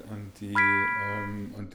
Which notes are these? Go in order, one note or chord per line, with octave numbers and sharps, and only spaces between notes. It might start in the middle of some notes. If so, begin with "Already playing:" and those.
B5 F6 G#6 B6 D7